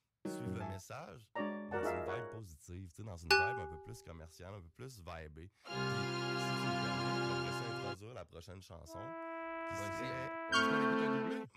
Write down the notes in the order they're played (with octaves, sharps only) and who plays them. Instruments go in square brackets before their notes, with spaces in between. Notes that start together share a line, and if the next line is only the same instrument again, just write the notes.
[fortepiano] D#3 F#3
[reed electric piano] F#2
[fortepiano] E5 G#5 A5
[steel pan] G#3 D4 F#4 C#5 D5 A#5
F#4 A#4 D5 F#5 A5
D#4 F4 G#4 A#4 E5 F5
A#4 C#5 F#5
[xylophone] G4 G#5 F#6
[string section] C2 G3 F4 G#5 C6 F6
[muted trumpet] E4
[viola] A3 [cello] C4 [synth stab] C#6 F6 G6